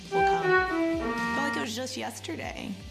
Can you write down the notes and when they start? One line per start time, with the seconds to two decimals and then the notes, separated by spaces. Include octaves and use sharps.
0.12 G4
0.42 F#4
0.70 E4
1.00 A#3